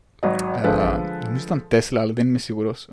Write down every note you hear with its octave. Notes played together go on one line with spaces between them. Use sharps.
G#1 F#3 D#5
D3 F3 G#3 A4 B4